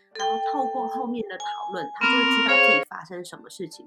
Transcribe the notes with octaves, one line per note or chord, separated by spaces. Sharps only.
A4 G5
G#5
B3 C4 A#4 D6
G#4 C5 C#5 F5